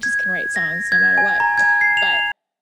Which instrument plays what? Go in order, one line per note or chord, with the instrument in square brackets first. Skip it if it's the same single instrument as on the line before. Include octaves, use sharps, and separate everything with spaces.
[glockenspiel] G#6
A#6
G#6
G#5
A#5
G#6
C7
F7